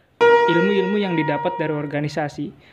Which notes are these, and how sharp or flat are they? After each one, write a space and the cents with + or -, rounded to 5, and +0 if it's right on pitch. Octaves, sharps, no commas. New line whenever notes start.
A#4 +20